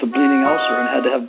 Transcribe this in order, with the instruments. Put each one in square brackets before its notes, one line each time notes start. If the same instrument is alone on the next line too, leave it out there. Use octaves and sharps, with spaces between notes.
[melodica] F#4
[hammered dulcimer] D#5 C#6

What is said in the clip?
a bleeding ulcer and had to have